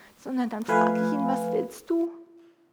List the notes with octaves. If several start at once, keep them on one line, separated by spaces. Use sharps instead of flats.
F3 A3 B4 F5 G#5